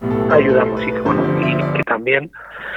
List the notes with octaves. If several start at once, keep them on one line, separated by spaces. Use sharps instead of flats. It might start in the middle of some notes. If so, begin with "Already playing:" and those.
Already playing: B1 A2 G3 B3
A4
C5
A4
B4
G1 G2 D3 F3 C5
D5
E5
D5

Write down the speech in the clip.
ayudamos y que bueno, y que también